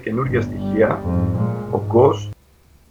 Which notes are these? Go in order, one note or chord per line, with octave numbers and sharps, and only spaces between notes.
G1 A2
G3
F2 G#2
A#2 G#3
G#2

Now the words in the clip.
καινούργια στοιχεία. Ο Γκος,